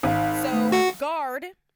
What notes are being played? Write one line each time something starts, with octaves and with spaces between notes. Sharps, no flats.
G#1 D#4 C5 F5
A3
F#4 F#5